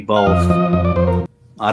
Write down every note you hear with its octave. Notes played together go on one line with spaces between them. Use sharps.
F5
F2 D#5
F3 D#5
F2 D#5
D5
F2 C5
A#4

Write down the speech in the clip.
both. I